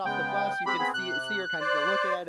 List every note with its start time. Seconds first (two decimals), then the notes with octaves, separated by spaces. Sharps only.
0.05 C#3 G#3 B3 G5
0.66 G#3 C4 G4 B5
0.79 B3 C4 G#4
0.94 C3 F#6
1.60 C5 D5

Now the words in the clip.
off the bus, you can see see her kind of looking at